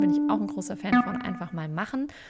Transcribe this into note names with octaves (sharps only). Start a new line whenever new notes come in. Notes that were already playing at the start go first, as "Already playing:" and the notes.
Already playing: D4
B3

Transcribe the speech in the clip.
Bin ich auch ein großer Fan von, einfach mal machen.